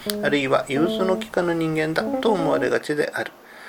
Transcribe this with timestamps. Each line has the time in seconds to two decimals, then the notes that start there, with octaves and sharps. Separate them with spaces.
0.06 G#3
0.76 A#3
0.85 A3
2.01 A3
2.07 C#4
2.13 C4
2.27 C4
2.39 C#4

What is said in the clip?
あるいは融通の利かぬ人間だと思われがちである。